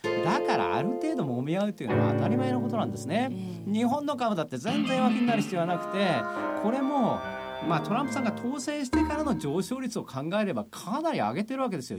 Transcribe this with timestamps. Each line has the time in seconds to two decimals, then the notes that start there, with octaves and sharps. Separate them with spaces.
0.04 F4 A4 C5 D#5
1.88 A2 C#3 D4 F#4 B4 G#5
4.68 D3 F3 G3 A3 D4
4.84 C5 D5 D#5
4.97 A3
5.09 B3 C4 A4
5.27 D3 B3 C#4 D4 G4 G#4
5.67 G#3 F4
6.36 C3 D#4 D5
6.81 D6
7.23 C2 F#6
7.61 D#3 A#3 G#4
8.04 D#2 A2 C5 C6
8.93 D#2 D#4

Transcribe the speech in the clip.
い、だからある程度揉み合うというのは当たり前のことなんですね。えー、日本の株だって全然弱気になる必要はなくて、これもまあトランプさんが当選してからの上昇率を考えればかなり上げてるわけですよ。